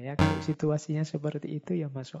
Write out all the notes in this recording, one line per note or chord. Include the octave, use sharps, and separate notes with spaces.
F#2 D#3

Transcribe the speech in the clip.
ya kalau situasinya seperti itu ya masuk